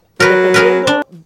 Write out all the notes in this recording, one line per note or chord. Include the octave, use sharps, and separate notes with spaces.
F#3 A#4 B4
G#4 A#4 B4
D4